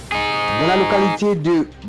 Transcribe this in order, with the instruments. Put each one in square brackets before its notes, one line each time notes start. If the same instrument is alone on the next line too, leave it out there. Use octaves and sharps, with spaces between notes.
[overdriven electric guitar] D#4 G#4